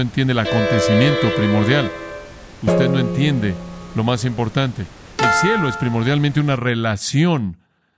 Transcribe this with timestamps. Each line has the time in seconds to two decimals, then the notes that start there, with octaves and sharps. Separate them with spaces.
0.45 E4 G#4 B4 C5 D5
2.67 F3 G#4 C#5 D#5
5.19 A4 F5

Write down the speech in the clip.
entiende el acontecimiento primordial. Usted no entiende lo más importante. El cielo es primordialmente una relación